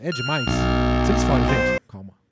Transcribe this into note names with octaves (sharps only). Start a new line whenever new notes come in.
F6
B1
C5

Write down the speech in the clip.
É demais? Se eles falarem, gente, calma,